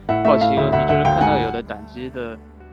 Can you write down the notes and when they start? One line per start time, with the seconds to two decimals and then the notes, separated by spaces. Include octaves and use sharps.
0.09 A2 E5 F#5
0.25 A3 E5
0.41 A2 F5
0.57 D2 E5
0.72 D2 E5 F#5
0.89 D2 E5 F#5
1.04 D2 F5 G5
1.21 G#2 F#5 G#5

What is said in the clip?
好奇一个问题，就是看到有的胆机的